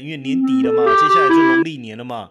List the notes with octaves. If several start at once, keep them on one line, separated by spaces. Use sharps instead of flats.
C4
C4
A4
G4
G4
E4